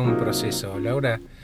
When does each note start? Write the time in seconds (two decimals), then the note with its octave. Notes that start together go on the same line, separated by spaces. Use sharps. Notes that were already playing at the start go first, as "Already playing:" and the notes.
0.04 C3 F#3 A#3 D#4 F4 G#4
0.74 C#4 F4